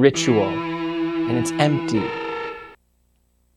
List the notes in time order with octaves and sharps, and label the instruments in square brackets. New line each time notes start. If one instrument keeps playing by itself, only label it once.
[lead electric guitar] E3
A4 A#4